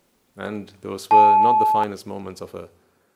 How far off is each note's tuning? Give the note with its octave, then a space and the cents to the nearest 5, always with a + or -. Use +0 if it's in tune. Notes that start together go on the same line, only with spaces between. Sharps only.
A5 -30